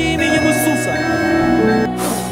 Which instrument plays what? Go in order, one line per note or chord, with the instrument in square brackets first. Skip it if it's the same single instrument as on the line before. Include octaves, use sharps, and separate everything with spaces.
[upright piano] D4 [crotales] G#6 C#7 E7
[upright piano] D#4
D4
[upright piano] D#4 [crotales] G6 A#6 C#7
[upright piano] E4
D#4
D4
E4
B3
A3
[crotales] G6 A#6 C#7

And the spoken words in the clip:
именем Иисуса.